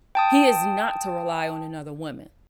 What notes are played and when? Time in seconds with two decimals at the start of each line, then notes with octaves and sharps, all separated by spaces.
0.15 G5 A5 D#6